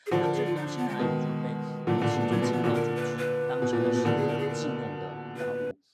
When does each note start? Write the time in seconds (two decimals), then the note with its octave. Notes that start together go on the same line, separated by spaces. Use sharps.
0.06 G#4
0.11 D3 F3 F#4
0.23 A#4
0.34 G#4
0.45 F4
0.56 D#4
0.67 D4
0.77 B3
0.89 G#3
0.99 B2 D#3
1.87 A#2 D3 F#3
1.98 A#2 D3 G#3
2.09 A#3
2.16 B2 G#3
2.30 A#2 F#3
2.42 B2 G#3
2.52 B3
2.63 A#2 D3 F#4
2.74 A#4
2.96 B4
3.18 B4
3.62 B2
3.73 A#2
3.84 B2
3.95 B2
4.05 A#2 D3 A#4
4.17 G#4
4.28 A#4
4.38 G#4
4.49 A#4
5.37 B4